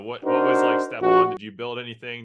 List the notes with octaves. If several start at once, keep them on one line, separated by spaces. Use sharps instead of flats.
D4 D#4 F#4 A#4 C5
A#1 F#4